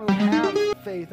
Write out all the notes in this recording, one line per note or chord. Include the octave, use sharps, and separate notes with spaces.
G3
G#3
D#4
G4
G#4